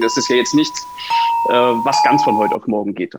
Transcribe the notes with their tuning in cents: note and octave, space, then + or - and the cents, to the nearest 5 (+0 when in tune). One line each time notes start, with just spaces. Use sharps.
B5 -5
A#5 -10
G#5 +35